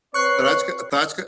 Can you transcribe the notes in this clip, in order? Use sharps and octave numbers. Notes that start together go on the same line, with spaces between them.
C4 B4 C#5 C#6 F#6 C7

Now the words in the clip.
prática, tática,